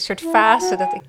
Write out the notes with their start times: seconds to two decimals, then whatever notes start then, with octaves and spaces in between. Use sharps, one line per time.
0.23 E4
0.44 A#5
0.60 F#4
0.78 G#5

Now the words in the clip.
soort fase dat ik